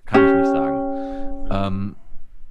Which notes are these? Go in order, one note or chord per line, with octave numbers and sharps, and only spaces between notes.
C#4 G4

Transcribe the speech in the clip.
Kann ich nicht sagen. Ja. Ähm,